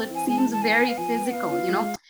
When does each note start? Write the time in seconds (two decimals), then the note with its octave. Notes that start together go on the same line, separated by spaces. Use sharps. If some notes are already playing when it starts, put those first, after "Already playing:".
Already playing: C4
0.09 E3
0.15 G#5
0.26 G#3 G#5
0.38 A5
0.45 E3
0.52 A5
0.62 B3 G#5
0.80 B3
0.88 F5
0.97 F3 G#5
1.15 B3
1.32 B3 F5
1.51 F4
1.69 G#3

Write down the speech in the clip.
It seems very physical. You know,